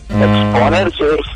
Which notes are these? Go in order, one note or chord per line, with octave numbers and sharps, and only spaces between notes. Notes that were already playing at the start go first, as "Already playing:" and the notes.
G#2